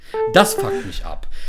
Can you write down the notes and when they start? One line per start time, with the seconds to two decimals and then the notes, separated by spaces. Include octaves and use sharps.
0.14 A4
0.58 G4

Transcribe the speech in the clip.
Das fuckt mich ab